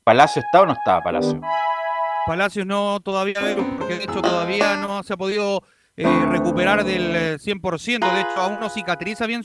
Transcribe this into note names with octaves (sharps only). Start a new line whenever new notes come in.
G#5
D#3 B3 D4 G4
E5 G#5 B5
C4 D4 F4
F#2 B3 C4
G#3 C5
E2 G#4 E6
F3 G#3 C4
D4
D2 E3 C4 D4 B4 C#6
F4 G#4 B4 A#5